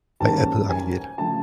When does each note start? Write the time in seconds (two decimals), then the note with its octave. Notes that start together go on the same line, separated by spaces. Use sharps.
0.20 G#2 E3 G3 A#3 C#4 A5
0.69 G#5
1.18 C#3 F3 A3 A5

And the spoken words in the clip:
bei Apple angeht.